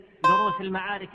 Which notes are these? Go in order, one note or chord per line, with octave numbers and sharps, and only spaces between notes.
C5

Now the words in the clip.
دروس المعارك